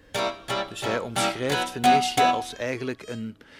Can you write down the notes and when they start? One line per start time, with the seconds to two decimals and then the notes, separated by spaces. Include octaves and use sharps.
0.15 G3 A#3 C#4 E4
0.48 G3 A#3 C#4 E4
0.82 G3 A#3 C#4 E4
1.16 G3 A#3 C#4 E4
1.50 F#3 B3 E4
1.84 F#3 B3 E4
2.17 F#3 B3 E4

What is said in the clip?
Dus hij omschrijft Venetië als eigenlijk een,